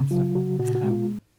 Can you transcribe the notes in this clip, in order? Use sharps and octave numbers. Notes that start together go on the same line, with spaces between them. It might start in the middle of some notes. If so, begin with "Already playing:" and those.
Already playing: C#3
F#3 F4
C#3 F#4
A#2 F#4
F#4
G#3
F4